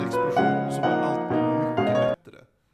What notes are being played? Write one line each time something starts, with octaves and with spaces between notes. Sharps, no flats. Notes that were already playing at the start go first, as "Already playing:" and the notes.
Already playing: A#2 F#3 C#4
B4
C#3 F3 G#3 C#4 F#5
F3 A#3 D#4 F#5
B2 A#3 D#4
B2 G#3 C#4 F5
D#5
C#5